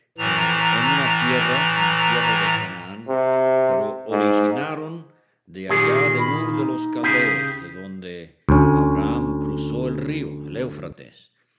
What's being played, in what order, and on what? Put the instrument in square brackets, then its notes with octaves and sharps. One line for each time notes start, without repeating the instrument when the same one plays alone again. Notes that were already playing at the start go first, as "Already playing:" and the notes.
[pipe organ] A2 E3 A#5
[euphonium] C3
G#2
[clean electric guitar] A#2 D#3 G#4 [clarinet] G4
[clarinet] B5
D#4
[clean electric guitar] C#3 G4 G#4
[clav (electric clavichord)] D2 C#4